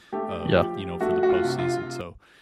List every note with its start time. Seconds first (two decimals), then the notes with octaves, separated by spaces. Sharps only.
0.12 A3 G4
0.56 F3 G4
1.00 A3 F#4
1.23 F#4
1.30 F4
1.45 C3
1.59 F4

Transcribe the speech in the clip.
Uh, yeah. You know, for the postseason. So,